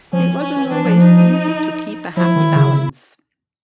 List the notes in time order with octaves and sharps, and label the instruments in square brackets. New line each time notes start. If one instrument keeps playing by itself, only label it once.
[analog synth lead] F3 [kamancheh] C#4
[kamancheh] C#4
[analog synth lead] E3
[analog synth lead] E3 [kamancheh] D4
[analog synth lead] F3
[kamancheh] D#4
[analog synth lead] F3 [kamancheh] E4
[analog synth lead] D#3
C#3